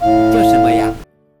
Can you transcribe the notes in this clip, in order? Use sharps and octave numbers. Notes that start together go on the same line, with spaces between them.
A2 F5